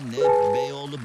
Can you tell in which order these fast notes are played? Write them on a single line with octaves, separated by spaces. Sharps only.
G#4 B4 G#5 A5